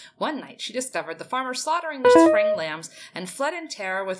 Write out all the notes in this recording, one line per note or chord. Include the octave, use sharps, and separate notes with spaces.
B4
E4
D#5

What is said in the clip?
One night, she discovered the farmer slaughtering the spring lambs and fled in terror with